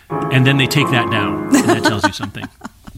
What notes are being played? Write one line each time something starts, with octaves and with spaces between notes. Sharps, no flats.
D2 C#3 E3 C#6
F1 E2 C#3
C#6
A1 A2 F3 C6
C6
C#6
G#1 G#2 F3 C6
D2 C#3 F3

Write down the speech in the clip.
and then they take that down, and that tells you something.